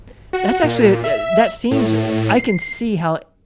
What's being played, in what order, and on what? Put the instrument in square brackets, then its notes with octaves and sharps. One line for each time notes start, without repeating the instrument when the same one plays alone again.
[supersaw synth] F#4
A#2
E5
A2
C7